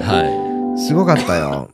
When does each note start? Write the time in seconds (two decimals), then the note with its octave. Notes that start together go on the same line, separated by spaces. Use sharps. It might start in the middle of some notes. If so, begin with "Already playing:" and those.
Already playing: G2 A3 B3 D4
0.12 B2 G4 G5
0.38 B3
0.62 F4
0.88 B2
1.13 B3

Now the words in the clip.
はい。すごかったよ。